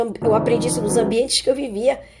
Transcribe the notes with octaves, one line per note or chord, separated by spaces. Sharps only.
F1 F2 D#3
C#3 F#3 B3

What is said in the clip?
Eu aprendi isso nos ambientes que eu vivia